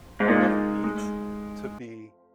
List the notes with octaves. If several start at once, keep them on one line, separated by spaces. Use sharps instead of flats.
G#2
A#2 G#3 D#4 A#4
G#3